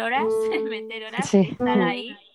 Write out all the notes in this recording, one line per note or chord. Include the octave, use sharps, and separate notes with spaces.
A3
B3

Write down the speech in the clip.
horas, meter horas, estar ahí,